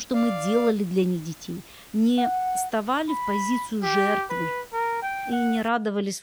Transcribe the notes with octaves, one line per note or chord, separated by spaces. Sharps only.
D5 F5
F#5
B5
G4
B4
A#4
G5
F#5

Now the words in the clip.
что мы делали для них детей, не вставали в позицию жертвы и не радовались,